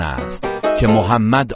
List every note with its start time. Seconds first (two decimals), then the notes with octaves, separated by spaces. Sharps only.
0.18 F#3 B3
0.43 B2 G3 A#3 B3 G4
0.63 G#3 D#4 F#4 G#4 A#4 E5
0.87 F4 G#4 A4 C5 D#5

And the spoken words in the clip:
است که محمد